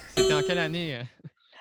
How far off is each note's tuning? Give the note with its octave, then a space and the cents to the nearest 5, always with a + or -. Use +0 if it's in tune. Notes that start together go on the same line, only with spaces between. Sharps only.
G4 -45 E5 +0